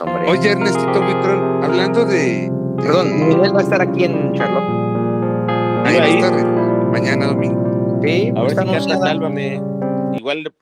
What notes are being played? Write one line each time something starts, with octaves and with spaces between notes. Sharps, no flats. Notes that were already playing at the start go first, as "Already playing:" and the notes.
F3 F4
C3
C3 A#4
G#4
F3 G4
G#4
F3
C3
C3 A#4
F3
G3
C#3
C#3 G#4
G3
E4
F4
G3 G4
C#3
C#3
G3
F3 G#4
A#2
A#2
F3
F3 G#4
A#2
A#2 G4
F3
G3 E4
C3
C3
G3
G3
C3
C3
G3
G3 C#4
C#3
C#3
G3
G3 C4